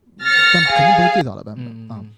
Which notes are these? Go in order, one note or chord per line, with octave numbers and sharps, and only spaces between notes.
F6 A6 A#6 C#7
G#4 F5